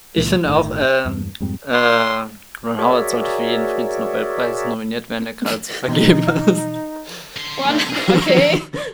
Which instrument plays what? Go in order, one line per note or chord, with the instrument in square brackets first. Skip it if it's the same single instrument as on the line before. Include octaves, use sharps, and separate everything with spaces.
[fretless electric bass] C#2 A#2 E3 G#3
G1 A2 D#3
E2 G2
F2 G#2 G3 C4
[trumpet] C6
[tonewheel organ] F#4 G#4 A#4 C#5 D5 E5
[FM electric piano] B2 E3 [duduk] D#4
[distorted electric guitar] D3 C6
A#3 G#4
A3 A#3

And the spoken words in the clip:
Ich finde auch, ähm, äh, Ron Howard sollte für jeden Friedensnobelpreis nominiert werden, der gerade zu vergeben ist. One, okay.